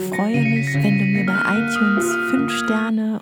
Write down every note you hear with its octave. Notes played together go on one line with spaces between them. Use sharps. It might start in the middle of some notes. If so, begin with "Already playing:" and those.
Already playing: F#3
A#6 C#7
C#3 D#7
C#7
B6
A#6 C#7
C#3
A#3 A#6 C#7
F6
F#6
A#3 F#6
D#6
F4 D#6
F6
D#6
F#6
A#3
G#6